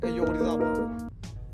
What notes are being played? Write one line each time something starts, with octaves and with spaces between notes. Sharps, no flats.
A#3
D#4 A#4
A#3
D#4 A#4
A#3